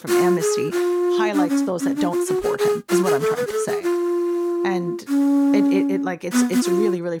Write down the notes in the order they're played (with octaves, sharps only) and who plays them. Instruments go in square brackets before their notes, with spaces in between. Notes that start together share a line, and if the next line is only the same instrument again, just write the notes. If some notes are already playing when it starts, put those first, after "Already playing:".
[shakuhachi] F4
G#4
F4
D4
C#4
C#4
D4
F4
F#4
G#4
G#4
F4
G#4
A4
B4
G#4
A4
G#4
F4
C#4
B3
B3
F4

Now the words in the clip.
from Amnesty highlights those that don't support him, is what I'm trying to say. And it, it, it like it's it's really really